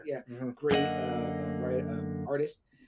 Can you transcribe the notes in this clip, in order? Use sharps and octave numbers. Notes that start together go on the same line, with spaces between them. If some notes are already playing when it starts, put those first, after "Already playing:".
F#2 D3 A#3 F4 D#5 F#5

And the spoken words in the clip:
great- yeah, Mhm. great uh, uh, right, um, artist.